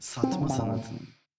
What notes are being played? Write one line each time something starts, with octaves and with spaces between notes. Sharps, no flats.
C4
F#3
C#3
C3
A2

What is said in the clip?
Satma sanatının